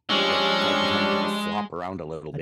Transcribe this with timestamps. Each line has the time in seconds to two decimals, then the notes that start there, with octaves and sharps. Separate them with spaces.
0.10 F3 G3 G#3 C#4 D4 C#6 E6